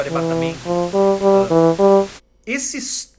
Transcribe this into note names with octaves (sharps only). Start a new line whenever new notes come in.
E3
F3
G3
G3
E3
G3